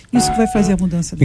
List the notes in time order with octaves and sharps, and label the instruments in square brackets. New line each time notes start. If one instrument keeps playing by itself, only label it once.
[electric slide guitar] E2 D3 A3 D4 F#4 [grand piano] F#5
[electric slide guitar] D3 A3